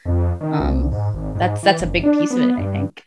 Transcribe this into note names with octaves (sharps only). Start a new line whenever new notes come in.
F2
D#3
C2
G#2
G#1
G#2
E3
F#1
D4
B3
G2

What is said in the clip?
Um, that's that's a big piece of it. I think.